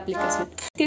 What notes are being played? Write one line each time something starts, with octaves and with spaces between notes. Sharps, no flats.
G#3 D4 F4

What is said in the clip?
aplicación. ¿Qué